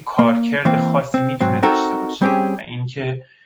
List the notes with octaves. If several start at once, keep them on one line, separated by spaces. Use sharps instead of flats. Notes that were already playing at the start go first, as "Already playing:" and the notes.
A#3
E3 A#3 C4
C4
G#2 F#3 C4
C4 D#4 F#4 A4 A#4
G3 C4 C#4 G4 G#4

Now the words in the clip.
کارکرد خاصی می‌تونه داشته باشه و اینکه